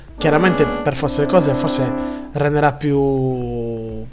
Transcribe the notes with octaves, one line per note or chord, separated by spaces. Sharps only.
G#3 A#3 B3 C#4 D4
C4 D4 E4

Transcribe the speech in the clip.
chiaramente per forza di cose, forse renderà più.